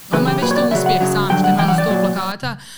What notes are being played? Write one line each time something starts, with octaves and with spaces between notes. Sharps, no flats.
F#2 C#3 E3 B4
G4
A#2 F#3 B4
C#5
D5
F#2 C#3 F#3 E5
F#5
F#2 C#3 F#3
G2 D3 F#3 G5
F#5
F#2 E3 G5
F#5
D5
A#2 F#3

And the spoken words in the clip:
Odmah je već to uspjeh sam, što je meni sto plakata.